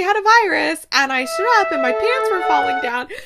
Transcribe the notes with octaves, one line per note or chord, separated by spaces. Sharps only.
E5
A4
F#5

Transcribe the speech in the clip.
had a virus and I stood up and my pants were falling down.